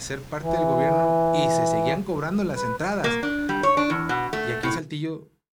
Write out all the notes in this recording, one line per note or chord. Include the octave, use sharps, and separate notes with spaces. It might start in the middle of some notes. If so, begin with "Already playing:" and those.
E3
B4
A#3
D4
G3
C#5
D4
E2
B2
A3
A2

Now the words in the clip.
ser parte del gobierno y se seguían cobrando las entradas. Y aquí en Saltillo,